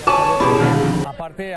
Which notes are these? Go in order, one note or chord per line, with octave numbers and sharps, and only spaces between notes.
F#4 B4 C#5 G#5 A5 C#6
C#2 G#2 B2 E4 G4 G#4 C5 D5
B2 D3 D#3 F5 A5
F2